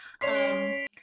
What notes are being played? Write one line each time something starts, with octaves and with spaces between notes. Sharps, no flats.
C#4 C#5 C6 B6 C7 F7
D7 G7